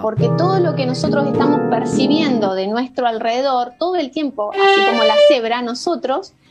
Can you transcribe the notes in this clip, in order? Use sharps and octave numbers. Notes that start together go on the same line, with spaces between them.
C3 D#3 E3 G#4 A#4 D5
G#3 A#3 D4 G#4
B3 C#4 F4 F#4 A4 A#4
G#3 A3 B3 D4 E4 G#4
G4
D5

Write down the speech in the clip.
Porque todo lo que nosotros estamos percibiendo de nuestro alrededor todo el tiempo, así como la cebra, nosotros